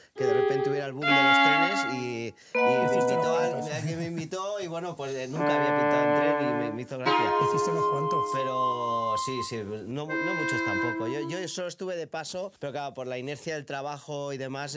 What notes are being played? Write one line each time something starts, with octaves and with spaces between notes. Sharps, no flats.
G4 G#4
C#4 F5
A#3 B4 D#5 F#5
D3
D#4 F4 G#4 C6
E4 C5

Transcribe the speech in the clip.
que de repente hubiera el boom de los trenes y, y me invitó a- alguien me invitó y bueno, pues eh, nunca había pintado en tren y me, me hizo gracia. Hiciste unos cuantos. Pero sí, sí, no, no muchos tampoco. Yo, yo solo estuve de paso, pero claro, por la inercia del trabajo y demás...